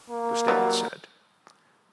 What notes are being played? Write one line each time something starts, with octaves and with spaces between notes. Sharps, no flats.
A#3
F#3 G3 D#4